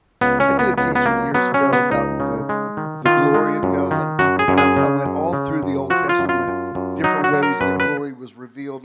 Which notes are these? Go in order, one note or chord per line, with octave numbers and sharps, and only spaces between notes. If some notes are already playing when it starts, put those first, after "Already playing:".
C#2 B3
C#4
C#2
B3
C#2 B3
B3
F#3 A#3
F#3 B3
C#4
C#3
B3
C#2 D#4
C#3
G#3
D#3
D#3 F4
G#3
F#2
D#3
F#2 F#4
G#4
F#2
G#4
C#3
F#2
C#3
F#2
F3 F#4
F4
F#2
F4
F#2
F#2
F#3 D#4
F#4
F#3
A#4
F#2 B4
B4